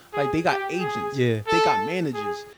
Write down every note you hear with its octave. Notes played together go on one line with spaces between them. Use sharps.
G#4
G4
G#4
A4
G#4